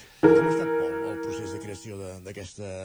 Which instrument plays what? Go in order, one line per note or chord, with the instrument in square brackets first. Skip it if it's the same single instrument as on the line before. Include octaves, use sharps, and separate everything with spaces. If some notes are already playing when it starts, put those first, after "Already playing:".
[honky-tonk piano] E3 A#4